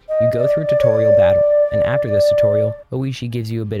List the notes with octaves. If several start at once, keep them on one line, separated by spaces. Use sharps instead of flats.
D#5
D5
D5
C#5
D5